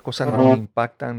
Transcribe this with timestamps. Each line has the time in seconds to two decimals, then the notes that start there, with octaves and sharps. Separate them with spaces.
0.23 D3
0.29 A2
0.36 C3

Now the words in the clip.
cosas nos impactan,